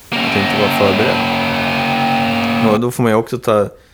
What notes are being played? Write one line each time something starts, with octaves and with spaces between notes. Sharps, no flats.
A#3 C#4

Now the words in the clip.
Att inte vara förberedd. Och då får man ju också ta